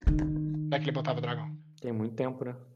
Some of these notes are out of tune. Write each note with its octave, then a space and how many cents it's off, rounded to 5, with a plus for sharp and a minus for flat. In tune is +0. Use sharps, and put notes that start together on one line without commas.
D#3 -25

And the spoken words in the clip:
Onde é que ele botava dragão? Tem muito tempo, né?